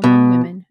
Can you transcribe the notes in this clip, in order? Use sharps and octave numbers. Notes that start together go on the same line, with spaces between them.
B2